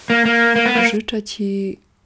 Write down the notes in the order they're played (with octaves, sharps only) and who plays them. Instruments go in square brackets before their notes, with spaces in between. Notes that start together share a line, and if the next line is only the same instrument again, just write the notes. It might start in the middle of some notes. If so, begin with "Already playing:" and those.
[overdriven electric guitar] A#3
A#3
A#3
B3
A#3